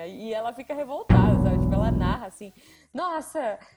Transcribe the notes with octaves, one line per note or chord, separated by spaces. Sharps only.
E1 B1 G2 A#2 F#3